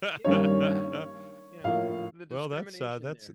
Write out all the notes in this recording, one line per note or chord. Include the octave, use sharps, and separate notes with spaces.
G2 D#3 G3 A#3 C#4 C#5
A2 F3 A#3 F5